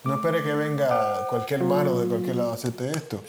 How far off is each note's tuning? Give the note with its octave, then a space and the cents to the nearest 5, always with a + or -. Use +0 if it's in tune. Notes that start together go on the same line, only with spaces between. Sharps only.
A3 -20 D6 +0
C5 +0 F#5 +30 D6 +35
F#3 +0 A#3 +30 F4 +35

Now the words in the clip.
No espere que venga cualquier mano de cualquier lado a hacerte esto.